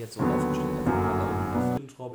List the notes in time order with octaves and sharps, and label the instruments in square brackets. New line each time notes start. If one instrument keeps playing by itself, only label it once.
[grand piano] D#2 D3 F#3 B3
G1 F#2 D3 F#3 A#3
B2 F#3 B3 D4